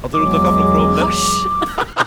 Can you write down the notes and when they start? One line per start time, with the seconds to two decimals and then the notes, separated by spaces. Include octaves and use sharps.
0.14 E2 F#3 G#3 D6